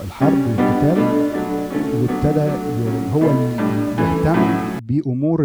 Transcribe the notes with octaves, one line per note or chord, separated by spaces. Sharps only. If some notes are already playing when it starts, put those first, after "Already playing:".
C#3 G3 C#4
B2 G3 B3 D4
B2 A3 D4
F#3 A3 D4
D3 A3 C#4
F#3 B3 D4
F#3 A3 D4
C#3 F#3 C#4
B2 A3 E4
A2 G3 D4
C#3 E3 A3
A2 F#3 C#4 E4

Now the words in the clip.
الحرب والقتال. وابتدى هو اللي يهتم بأمور